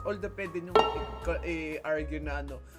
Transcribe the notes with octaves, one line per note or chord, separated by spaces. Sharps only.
A4 A#5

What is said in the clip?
Although pwede nyung i- argue na ano,